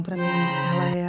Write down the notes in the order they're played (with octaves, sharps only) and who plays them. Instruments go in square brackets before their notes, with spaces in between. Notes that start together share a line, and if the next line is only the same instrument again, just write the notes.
[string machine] C#3 A#5 B5 [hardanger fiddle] C5 G5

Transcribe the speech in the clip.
para mim, hum. ela é